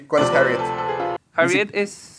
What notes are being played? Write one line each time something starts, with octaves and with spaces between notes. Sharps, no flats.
D2 C3 F3 D5
B4
C5
A4
A4
G#4
F4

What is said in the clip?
¿Cuál es Harriet? Harriet es.